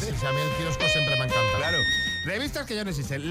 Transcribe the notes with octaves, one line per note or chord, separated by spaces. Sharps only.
C5
D#5
C5
A#6